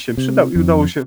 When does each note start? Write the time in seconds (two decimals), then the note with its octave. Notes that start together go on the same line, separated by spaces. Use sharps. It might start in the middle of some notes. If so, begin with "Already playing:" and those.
0.17 C3
0.56 F2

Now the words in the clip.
się przydał i udało się